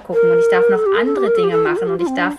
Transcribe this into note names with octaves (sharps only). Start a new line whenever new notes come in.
A#4
A4
G4
A#4
A4
G4
A#4
A4
G4
A4
F4
A#4
G4
F4
C4
D4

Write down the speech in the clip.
gucken und ich darf noch andere Dinge machen und ich darf